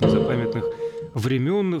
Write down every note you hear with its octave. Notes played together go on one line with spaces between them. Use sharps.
D#2 A2 F3 A#4